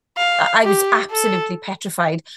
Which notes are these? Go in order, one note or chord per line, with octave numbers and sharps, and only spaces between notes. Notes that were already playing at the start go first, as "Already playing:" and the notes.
F5
G4
A4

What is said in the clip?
I I was absolutely petrified.